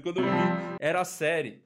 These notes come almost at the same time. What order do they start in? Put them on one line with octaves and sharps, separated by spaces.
C3 G3 C4 F3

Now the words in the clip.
Quando eu vi, era a série.